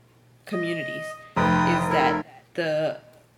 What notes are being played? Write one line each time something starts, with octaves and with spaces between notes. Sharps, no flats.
D#5
F1 B4 G5 D#6
E4 A4 A#4